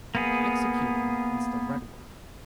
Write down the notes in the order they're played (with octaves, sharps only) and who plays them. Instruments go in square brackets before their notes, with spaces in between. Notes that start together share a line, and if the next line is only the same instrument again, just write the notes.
[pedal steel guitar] A#3 B3 G#4